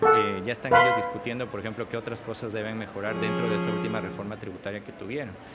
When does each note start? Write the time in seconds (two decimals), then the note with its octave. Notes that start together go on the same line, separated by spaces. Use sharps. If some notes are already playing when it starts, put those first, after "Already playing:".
0.02 A4 F#5
0.71 B4 F5 B5 C6
3.05 F3 C#4 G#4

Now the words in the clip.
Eh, ya están ellos discutiendo, por ejemplo, qué otras cosas deben mejorar dentro de esta última reforma tributaria que tuvieron.